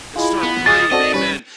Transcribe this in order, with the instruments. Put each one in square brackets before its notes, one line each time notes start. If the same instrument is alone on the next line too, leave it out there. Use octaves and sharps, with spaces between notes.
[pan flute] E4 [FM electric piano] F4 G#4 D#5
[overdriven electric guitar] B3
[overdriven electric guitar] F4 D#5 [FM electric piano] G#4 D6 C7 [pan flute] D#6 [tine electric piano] A6
[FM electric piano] C4 F#4 A4 [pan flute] D5 [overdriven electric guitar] D#5
[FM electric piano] G3 C#4 C#5 [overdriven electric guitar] B4